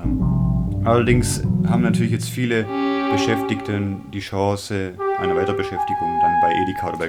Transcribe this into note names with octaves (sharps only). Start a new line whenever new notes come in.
A1 A#2 C4 D4
A#1 C3 F3 G3
G2
F#1 B2 D3
A#2 E3 F#3
C#4 G4
G4
G#5